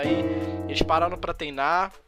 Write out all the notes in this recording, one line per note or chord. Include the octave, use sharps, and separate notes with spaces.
F#2 C4 D#4 E4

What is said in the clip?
Aí eles pararam pra treinar.